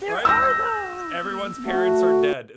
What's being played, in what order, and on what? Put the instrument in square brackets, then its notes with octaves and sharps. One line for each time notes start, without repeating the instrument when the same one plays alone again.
[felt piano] E6 G6 A#6
[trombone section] A3 F#4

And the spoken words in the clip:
there Right? are though. Everyone's parents are dead.